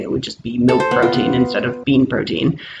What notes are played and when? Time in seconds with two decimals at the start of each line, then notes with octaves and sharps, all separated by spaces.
0.69 A4
0.80 C5
0.91 B3
1.02 F4
1.14 B3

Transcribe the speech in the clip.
It would just be milk protein instead of bean protein.